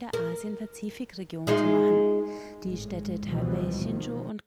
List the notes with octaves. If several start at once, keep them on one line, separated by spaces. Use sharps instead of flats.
A#4
G#3 D#4 F4
G#1 A2 G#3
C#2 B2 E3 F3 G3
B2 D#3 F3